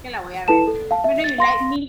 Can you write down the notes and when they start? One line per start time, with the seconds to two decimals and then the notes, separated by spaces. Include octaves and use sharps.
0.48 E4 A4 B4 A5 E7
0.67 A4
0.91 F5 A5
1.04 E5
1.24 A6
1.38 F5 C6 A#6